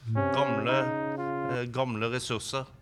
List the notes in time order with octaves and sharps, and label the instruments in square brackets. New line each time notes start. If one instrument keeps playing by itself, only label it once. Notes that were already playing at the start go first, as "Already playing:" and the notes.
[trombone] C3 [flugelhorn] C#4
[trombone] C#3 [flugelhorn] D#4
[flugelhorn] F4